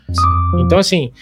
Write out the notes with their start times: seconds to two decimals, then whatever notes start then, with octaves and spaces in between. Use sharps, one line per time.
0.09 F2
0.18 D#6
0.24 D6
0.53 F3